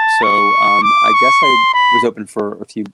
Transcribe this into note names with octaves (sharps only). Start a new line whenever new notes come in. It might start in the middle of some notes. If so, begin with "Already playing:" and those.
Already playing: A5
C#6
D6
C#6
C6
B5